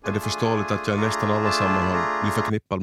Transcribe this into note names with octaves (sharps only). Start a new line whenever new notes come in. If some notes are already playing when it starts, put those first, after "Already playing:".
A3 D4 F4 G#4 G#5
A5
G#5
A#5
A5
B5
A#5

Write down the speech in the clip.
är det förståeligt att jag i nästan alla sammanhang blir förknippad